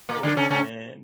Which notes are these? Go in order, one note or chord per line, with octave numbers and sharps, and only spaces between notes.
A#2 A#3
D3 D4
C#3 C#4
C#3 C#4